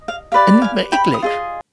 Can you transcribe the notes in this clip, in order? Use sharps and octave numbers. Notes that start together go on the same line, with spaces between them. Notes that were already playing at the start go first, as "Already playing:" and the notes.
Already playing: D#5
F5
G4 B4 D5 F5
F5 G#5
G5 B5
D#6
F4 G#4 D#5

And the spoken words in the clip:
En niet meer ik leef,